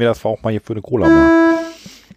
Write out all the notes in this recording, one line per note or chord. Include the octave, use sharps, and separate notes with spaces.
E4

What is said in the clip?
wir das auch mal hier für eine Cola machen.